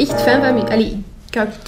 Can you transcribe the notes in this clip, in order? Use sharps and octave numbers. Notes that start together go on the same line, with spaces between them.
A#2 G#3 D#4 A#4 D5